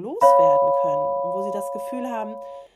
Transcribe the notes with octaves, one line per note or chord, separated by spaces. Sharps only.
C#5 F5 B5